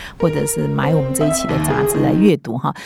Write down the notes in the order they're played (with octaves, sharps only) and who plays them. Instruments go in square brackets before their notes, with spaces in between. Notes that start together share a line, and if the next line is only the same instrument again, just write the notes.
[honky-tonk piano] A#4
C4
E5
D#2
G#4
D#3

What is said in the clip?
或者是买我们这一期的杂志来阅读哈。